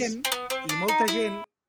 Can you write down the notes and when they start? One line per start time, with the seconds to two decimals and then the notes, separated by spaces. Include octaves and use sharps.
0.25 C4
0.32 B3
0.50 C4
0.69 D4
0.88 D#4
1.08 E4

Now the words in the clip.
gent, I molta gent